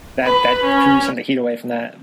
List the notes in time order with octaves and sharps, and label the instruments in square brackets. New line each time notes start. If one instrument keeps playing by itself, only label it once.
[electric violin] B4
C#4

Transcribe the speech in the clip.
that that drew some of the heat away from that.